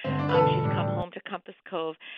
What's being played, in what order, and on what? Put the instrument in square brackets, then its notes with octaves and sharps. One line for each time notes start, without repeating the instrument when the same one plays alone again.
[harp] G2 D3 A3 [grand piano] C4
[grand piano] D4
B4
[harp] E2 B2 B3 F4 [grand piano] A4
[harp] A2 G3 D4